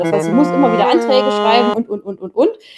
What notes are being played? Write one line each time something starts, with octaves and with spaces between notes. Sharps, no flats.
E3
D#3
E3
F3
B3
A#3
G#3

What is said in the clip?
Das heißt, ich muss immer wieder Anträge schreiben und und, und, und, und, und.